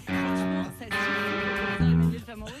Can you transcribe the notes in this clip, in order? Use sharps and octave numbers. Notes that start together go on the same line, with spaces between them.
F#2
G3 G#3
E2